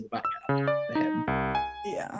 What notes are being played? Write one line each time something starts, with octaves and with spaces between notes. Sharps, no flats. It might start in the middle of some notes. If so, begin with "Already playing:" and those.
E6
C#3
D5
D#4
C2
G#5